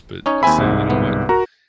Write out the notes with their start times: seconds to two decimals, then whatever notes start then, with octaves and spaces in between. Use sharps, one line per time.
0.26 C#4 D#4 C#5
0.43 D#2 C4 E5 G#5 B5
0.58 C2 G#2
0.90 G1 B3
1.29 F#4 A#4 A#5